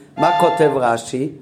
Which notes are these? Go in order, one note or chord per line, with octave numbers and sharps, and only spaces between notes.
F5 A5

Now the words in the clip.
מה כותב רש"י?